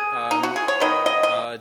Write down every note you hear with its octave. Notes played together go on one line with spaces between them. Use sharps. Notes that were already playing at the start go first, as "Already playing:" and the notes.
Already playing: G#4
D#4
F#4
G#4
C#5
D#3 B3 D#5
D#5
D#5